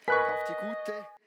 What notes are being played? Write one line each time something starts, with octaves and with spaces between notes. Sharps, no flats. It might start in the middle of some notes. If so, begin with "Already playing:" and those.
A#4 B4 D#5 G#5 C#6 F#6 B6